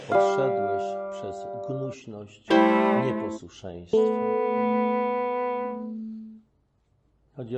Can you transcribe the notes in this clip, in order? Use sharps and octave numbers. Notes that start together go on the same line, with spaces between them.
G3 F5
G3 A3 E4 C5 C#5
A3 B3